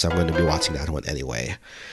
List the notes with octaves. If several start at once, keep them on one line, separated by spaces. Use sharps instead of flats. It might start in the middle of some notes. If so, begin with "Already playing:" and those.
B4 F5 F#5 G#5
E4 F4 C5
F3 B3 E4
B4